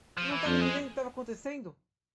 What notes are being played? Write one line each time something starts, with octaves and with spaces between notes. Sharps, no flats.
F3
E3
F2 F3
G#3